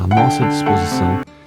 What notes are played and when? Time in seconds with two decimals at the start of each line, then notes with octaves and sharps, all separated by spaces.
0.11 F#5
0.17 D3 G5
0.42 D3
0.66 A3 F#5
0.91 C3